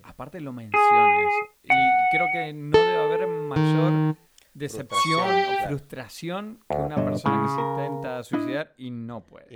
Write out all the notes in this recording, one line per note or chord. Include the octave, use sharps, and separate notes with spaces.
G#4
F#5
A4
D#3
C#6
G4
D2
G2 B2 D3 C#5 D#5 E5
A2 C#3 G#3 E4
A#4
D4 E4 D#5